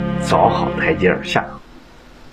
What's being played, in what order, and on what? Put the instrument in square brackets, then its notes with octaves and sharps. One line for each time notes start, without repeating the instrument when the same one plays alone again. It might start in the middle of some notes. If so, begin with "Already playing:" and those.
Already playing: [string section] C#2 C#3 F3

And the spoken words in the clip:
找好台阶下。